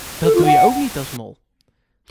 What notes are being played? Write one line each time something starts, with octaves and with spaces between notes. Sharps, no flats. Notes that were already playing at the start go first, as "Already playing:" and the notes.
A4
F4
F#5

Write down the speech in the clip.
dat doe je ook niet als mol.